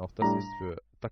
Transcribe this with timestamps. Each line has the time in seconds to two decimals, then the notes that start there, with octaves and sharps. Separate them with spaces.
0.21 A2 G3 D4 A#5